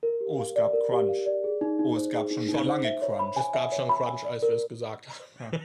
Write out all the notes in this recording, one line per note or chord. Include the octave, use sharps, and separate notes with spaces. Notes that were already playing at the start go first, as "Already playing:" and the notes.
A#4
G4
F5
D5
A#4
G4
F5
D5
G#4
D#4
D#4
C5
G#4
D#4
D#4
C5
E5
C#5
B5
G#5
E5
C#5
B5
G#5
D5
A#4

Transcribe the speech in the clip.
Oh, es gab Crunch. Oh, es gab schon, schon sehr lange Crunch. Es gab schon Crunch, als wir es gesagt haben.